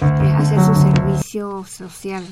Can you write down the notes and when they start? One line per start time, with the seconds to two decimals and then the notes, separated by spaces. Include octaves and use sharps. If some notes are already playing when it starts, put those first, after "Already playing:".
0.02 D2
0.20 D2
0.39 D3
0.57 F#3
0.76 D2
0.94 D2